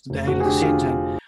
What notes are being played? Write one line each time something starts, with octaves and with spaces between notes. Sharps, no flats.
F1
F1 F#4
G#4
D3 G4
D3 F4